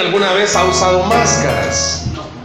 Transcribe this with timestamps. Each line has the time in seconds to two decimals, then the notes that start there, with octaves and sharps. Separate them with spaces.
0.13 D#4 A4 B4
0.53 E2 F4 G#4 B4 E5 C#6
1.11 A1 D2 E4 G#4 C#5 D5 E5
1.49 F5 C6